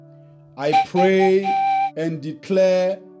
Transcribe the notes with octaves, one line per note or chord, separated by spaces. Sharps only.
G5
G5
G5
G5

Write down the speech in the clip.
I pray and declare